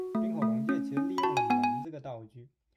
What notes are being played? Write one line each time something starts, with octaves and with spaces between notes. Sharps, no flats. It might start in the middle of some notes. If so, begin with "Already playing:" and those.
Already playing: F#4
A3
A3
C#4
C#4
B5
F#4 A5
G#5
B3 G#5
G#5